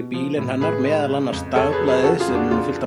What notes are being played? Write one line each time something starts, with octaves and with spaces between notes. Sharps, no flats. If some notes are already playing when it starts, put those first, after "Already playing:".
Already playing: B2
F3
A2
A2 G#4 B4
G#3
C#3
F2
F2 A4 C#5
G#4 B4
F#3
G#4 B4
C#3 F#4 A4
F4 G#4
F2
D4 F#4
F2 F4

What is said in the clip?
í bílinn hennar meðal annars dagblæðið sem er fullt